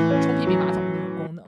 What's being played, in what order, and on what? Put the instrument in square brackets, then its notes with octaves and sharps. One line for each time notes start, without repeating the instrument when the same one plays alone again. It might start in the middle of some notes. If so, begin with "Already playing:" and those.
Already playing: [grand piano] A2 [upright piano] E3
[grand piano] C#4
F#3